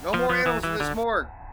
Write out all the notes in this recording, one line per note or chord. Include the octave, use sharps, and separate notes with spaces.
F3
F3
E3
E3
D3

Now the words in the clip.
No more animals in this morgue,